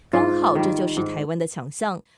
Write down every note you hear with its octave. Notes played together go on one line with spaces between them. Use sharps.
G#2 F4
D#3 G3
G#2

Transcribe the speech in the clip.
刚好这就是台湾的强项。